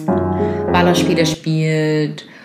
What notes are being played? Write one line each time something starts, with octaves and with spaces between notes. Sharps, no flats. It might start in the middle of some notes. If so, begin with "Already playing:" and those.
Already playing: D#3
F#2 F4
G#3
F2
D#3